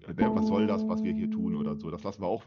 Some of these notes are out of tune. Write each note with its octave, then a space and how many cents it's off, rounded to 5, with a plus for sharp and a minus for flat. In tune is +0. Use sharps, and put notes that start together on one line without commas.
A3 -20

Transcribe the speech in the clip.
ne, was soll das, was wir hier tun oder so? Das lassen wir auch